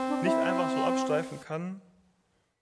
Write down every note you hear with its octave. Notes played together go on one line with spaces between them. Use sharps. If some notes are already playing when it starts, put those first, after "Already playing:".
Already playing: C4
D4
E4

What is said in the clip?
nicht einfach so abstreifen kann